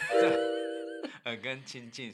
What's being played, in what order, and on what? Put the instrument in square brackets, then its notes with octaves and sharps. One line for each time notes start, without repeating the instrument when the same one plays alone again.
[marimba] E4 G4 A#4 B4 D5 F5